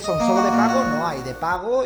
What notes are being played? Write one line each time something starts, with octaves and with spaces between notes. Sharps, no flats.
D#5
A#3
F#4
A#2
F#4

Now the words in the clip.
son solo de pago, no hay de pago